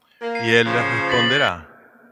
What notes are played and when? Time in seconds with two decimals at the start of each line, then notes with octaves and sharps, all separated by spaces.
0.22 A#3
0.35 C7 D#7
0.65 C#3 F3
1.09 A6 B6 F#7